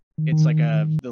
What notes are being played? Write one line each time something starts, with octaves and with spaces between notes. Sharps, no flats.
D#3
D#3